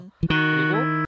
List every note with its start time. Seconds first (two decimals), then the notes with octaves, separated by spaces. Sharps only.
0.23 E3
0.30 D#3 F#4
0.73 E4